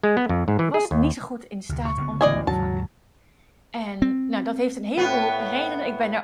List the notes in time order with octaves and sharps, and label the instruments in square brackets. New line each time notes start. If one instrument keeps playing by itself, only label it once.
[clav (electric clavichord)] G#3
B3
F2
G#2
E3
G#4
D#2
[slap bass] D2 C3
[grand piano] C#6
[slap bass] C#2 D3 B3
[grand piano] A1 D2 [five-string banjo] D5 D#5 G#5
[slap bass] D#2 G#2 C#3 [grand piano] F#3 [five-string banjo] A5
[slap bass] C4
[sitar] A2 B3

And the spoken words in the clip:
Ik was niet zo goed in staat om te ontvangen. En nou, dat heeft een heleboel redenen. Ik ben daar